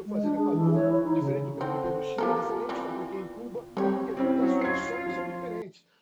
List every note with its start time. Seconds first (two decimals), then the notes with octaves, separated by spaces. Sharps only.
0.06 G#3
0.23 D4
0.38 G#4
0.53 E3
0.75 C#5
0.89 E4
1.04 D#4
1.20 C#3
1.61 C4 A4 C5 F#5
2.18 B3 F4 G4 A4 A#4
2.69 E3 G3 C4
3.77 G3 C4 G4 C#5
4.17 C4 C#4 E4
4.39 F#3
4.61 F4 G#6 C7
5.06 F3